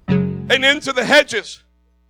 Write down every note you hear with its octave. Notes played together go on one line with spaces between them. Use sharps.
F#2 C#3 F#3 G#3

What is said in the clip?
and into the hedges.